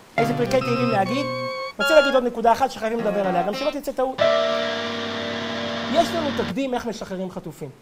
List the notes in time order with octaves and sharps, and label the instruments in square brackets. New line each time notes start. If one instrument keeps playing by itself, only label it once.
[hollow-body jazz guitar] B2 F5 [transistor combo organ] D3
[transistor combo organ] G3 [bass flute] C5
[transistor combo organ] C3 D#6 E6
[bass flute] C5 [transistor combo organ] C#6
[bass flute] C#5 [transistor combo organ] G#5 [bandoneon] F6
[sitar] F2
F#2
C4
[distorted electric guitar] G2 A#3 [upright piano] D5 E5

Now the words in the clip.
איזה פרקי תהילים להגיד, רוצה להגיד עוד נקודה אחת שחייבים לדבר עליה, גם שלא תצא טעות. יש לנו תקדים איך משחררים חטופים.